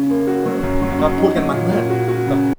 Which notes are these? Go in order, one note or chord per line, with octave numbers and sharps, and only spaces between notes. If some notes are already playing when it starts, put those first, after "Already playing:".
Already playing: C#3 C#4
A#3
F#4
F#3
F#2
F#3
F#3
D#4
F#3
A#2
A#2
F#4
F#4
C#3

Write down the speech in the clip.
เออแล้วก็พูดกันมันมากอืมแบบ